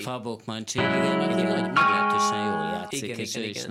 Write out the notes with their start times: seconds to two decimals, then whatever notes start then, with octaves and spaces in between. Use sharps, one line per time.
0.78 F#3 G#3 E4
1.77 G#3 G5 G#5 C#6 F6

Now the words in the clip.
Fabok Mancsi, igen, aki Igen. Nagy, meglehetősen jól játszik, Igen, és igen, ő is igen.